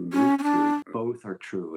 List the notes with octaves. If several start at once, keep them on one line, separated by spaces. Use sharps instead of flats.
C#4
C#4
D4